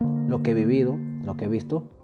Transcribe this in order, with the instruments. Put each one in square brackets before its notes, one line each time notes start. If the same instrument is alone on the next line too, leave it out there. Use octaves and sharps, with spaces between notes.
[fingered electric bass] D3 A#3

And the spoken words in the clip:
lo que he vivido, lo que he visto